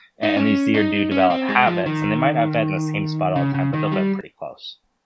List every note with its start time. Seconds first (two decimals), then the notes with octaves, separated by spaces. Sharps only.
0.23 D#4
0.37 C#4
0.74 D#4
1.11 C#4
1.30 C4
1.49 G#3
1.67 F3
1.86 D#3
3.36 C#3
3.54 C#3
3.73 D#3
3.92 G3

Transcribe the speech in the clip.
and, these deer do develop habits, and they might not bed in the same spot all the time, but they'll bed pretty close.